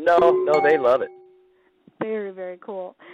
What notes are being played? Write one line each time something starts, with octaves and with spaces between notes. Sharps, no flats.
F#4
G5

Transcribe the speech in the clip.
No, no, they love it. Very, very cool.